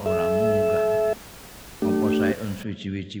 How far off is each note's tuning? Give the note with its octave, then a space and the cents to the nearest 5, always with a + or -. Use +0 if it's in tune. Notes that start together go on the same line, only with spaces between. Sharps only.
A4 -45 E5 +0
A3 +15 D4 +15 G4 -35